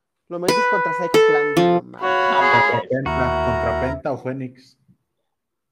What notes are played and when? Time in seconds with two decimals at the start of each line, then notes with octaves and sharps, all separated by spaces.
0.48 B4
1.14 A4
1.57 F3
2.02 F#4 C#5 F5 B5
2.42 G#4
3.06 D#2 E4 F#4 A#4 E5 A#5